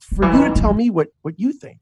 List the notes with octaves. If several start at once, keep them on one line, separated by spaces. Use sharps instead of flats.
D#3
E3
D#3
D#3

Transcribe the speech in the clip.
for you to tell me what what you think.